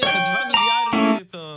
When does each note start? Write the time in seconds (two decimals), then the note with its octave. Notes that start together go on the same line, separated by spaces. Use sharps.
0.03 C#5 G5
0.54 A#5 D6
0.93 A3 A#3 C#4 E4